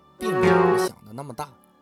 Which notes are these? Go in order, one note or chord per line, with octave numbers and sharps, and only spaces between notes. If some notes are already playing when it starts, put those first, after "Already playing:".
F#3 F#4
F3 G4 G#4 A#4